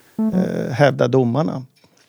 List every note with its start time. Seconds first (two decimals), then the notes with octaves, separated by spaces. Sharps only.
0.19 A3
0.33 F#3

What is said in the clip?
eh, hävdar domarna